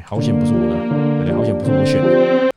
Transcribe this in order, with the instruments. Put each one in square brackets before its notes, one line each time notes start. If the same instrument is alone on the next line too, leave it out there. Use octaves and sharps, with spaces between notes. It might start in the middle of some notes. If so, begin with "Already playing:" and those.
[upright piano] D3 [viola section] A#3
[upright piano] F3 D4 G4
D3
F3 D4 G4
[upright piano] D3 [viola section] C4
[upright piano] F3 D4 G4